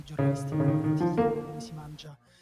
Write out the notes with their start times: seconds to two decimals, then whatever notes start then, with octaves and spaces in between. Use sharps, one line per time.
0.19 C#3
0.52 D#3
0.60 C#3
0.68 D#3
0.84 D#3
1.00 F3
1.17 A#3